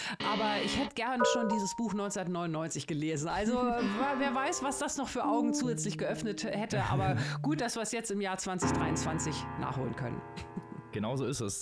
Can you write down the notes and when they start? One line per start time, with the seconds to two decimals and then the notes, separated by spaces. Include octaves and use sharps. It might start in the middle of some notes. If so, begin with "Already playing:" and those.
0.21 G#3 C#4
1.19 A#4 C5 D5 B5 D#6 F#6
1.51 A#5
3.77 G2 C3 D4
5.24 D4
5.64 D#3
6.96 D3
8.62 E2 A#2 D3 C4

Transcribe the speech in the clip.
aber ich hätte gern schon dieses Buch 1999 gelesen. Also wer weiß, was das noch für Augen zusätzlich geöffnet hätte. Aber gut, dass wir es jetzt im Jahr 2023 nachholen können. Genauso ist es.